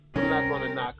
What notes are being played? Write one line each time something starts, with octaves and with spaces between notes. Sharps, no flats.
C3 G3 C4 C#4 A#4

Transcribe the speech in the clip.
I'm not going to knock